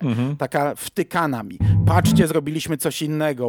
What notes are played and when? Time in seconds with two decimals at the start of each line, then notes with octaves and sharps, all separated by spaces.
1.60 A1 G2
2.04 E3 F3 G#3 A3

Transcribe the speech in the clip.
Mhm. Taka wtykana mi. Patrzcie, zrobiliśmy coś innego.